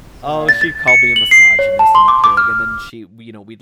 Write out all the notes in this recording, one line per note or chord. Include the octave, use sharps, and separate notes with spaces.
A6
A6
C#7
F#7
C7
C#5
A5
C6
D6
D6
F6